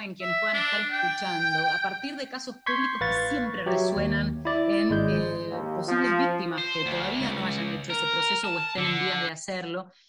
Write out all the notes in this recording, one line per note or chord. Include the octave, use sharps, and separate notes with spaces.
E5
D4
G5
C6 C#6 G6 G#6 B6
A1 B4 F5 C#6 A6
F#3 G4 C#5 E5
D#2
E4 D5
G#1 G#3 G6
D#2
F3
C5
D2
C#2
A#4
A5
D3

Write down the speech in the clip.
En quienes puedan estar escuchando, a partir de casos públicos que siempre resuenan en eh, posibles víctimas que todavía no hayan hecho ese proceso o estén en vías de hacerlo,